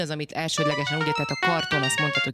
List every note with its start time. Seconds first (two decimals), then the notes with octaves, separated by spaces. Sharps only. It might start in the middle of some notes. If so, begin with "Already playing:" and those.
0.58 D5
0.71 B5
0.87 F#5
1.01 A#4
1.15 E6
1.30 C7
1.43 F#4
1.59 F#6
1.72 G4
1.83 A#5
1.98 C#5
2.15 F5